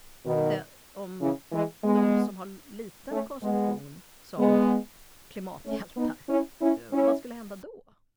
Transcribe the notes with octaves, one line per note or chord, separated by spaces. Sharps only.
B2 D#3
C#3 E3
E3 G#3
G#3 B3
A3 C#4
G#3 B3
G#3 B3
A3 C#4
B3 D#4
C#4 E4
C#4 E4
C#4 E4